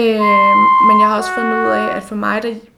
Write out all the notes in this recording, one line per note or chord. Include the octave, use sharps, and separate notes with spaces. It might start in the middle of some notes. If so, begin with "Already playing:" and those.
C6
F#4